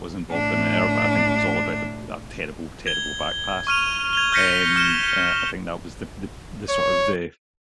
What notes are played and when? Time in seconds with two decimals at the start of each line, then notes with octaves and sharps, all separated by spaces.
0.32 A2 D4
2.87 G#6 G7
3.67 C#6 F6 D#7 F7
4.13 G#6 F7 G7
4.32 F6 G6 A#6 B6 C#7 D#7
4.52 B6
4.76 F6 E7 G7
6.69 C#5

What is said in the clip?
was involved in there, but I think it was all about the a terrible, terrible back pass. Um, uh, I think that was the, the the sort of the